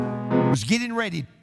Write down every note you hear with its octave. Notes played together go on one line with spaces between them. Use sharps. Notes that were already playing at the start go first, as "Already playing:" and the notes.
Already playing: B2 G#3 B3
C3 F3 G#3 B3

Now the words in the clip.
was getting ready